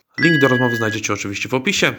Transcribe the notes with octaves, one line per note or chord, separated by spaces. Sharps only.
G#6 B6 F#7